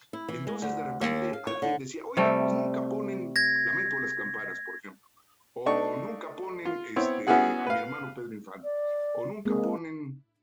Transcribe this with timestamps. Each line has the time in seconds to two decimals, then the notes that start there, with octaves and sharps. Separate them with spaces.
0.13 E4
0.29 E3
0.47 G#3
0.62 D2
1.01 D#2
1.33 F5
1.47 C#5
1.62 D3
2.17 C3 G3 A3
3.36 G#6 A#6
5.66 A3 D4 D#4 C#6
6.65 F4
6.96 B3 C4 E4 C#5
7.27 B3 C#4 E4 F#4 G#4 F#5
7.67 B4 F5
8.63 D5
9.45 G#3 A#3 C4 G#4